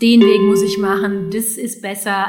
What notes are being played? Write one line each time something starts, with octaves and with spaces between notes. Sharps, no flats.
G4